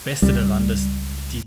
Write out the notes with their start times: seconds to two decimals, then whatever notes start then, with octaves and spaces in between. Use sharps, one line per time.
0.22 C#2 G3